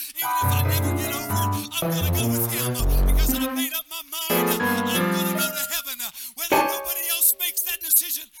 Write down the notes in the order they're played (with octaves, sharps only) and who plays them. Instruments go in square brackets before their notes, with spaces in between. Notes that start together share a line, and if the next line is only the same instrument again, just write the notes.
[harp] F#5 G5 A5 B5 D6 D#6
C#2 F#2 B2 A3 B3 D5
D#4 G#4 B4 C5 D5 E5
B3 C#4 D4 F4 F#4 G#4
E5 F5
G2 G#3 A3 D4 F#4 B5
[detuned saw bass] E3
F2
A#2
B2
F#1
C4
[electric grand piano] F3 A3 B3 G#4 D5
G2 A#3 B3 G#6
F3 G3 C4
D#5 F6
[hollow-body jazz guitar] G4 C#5 D#5 G#5 A5